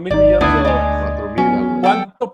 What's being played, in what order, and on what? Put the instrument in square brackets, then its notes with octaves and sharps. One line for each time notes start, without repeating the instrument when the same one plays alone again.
[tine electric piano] G#1 D#4 [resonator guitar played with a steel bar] D5
[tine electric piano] D2 D#6 G#6 [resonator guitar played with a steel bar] B3 D4 E4
[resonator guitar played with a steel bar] G#3 D5
[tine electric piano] F#3 B3 [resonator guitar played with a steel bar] C#4
[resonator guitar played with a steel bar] A4 F#5 G5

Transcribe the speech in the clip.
mil millones de dólares. Cuatro mil, algo ahí. ¿Cuánto